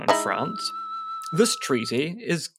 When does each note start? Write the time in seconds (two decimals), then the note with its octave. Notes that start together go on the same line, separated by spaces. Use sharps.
0.08 G#3 D#4 E4 E6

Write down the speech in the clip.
in France, this treaty is